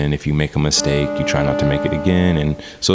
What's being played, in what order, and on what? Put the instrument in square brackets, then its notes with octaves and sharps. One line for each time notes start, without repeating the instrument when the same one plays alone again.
[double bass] G#3 D4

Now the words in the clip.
And if you make a mistake, you try not to make it again, and so